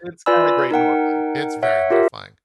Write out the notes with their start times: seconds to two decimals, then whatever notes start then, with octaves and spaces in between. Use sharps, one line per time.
0.26 F4 B4 D5 G#5 B5 E6
0.71 D#4 A#4 F#5 G5
1.63 C#5 E5 F#5
1.90 F4 G4 A#4 E5